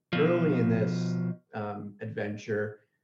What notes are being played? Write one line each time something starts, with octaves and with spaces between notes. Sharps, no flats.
B2 F3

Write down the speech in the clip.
early in this um, adventure,